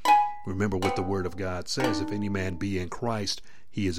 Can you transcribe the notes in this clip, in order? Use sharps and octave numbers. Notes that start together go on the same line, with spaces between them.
G#5 B5
B3 C4
D#3 D4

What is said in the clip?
Remember what the Word of God says if any man be in Christ, he is